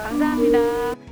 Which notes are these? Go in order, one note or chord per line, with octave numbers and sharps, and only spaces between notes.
D4
B3
D#4
A#4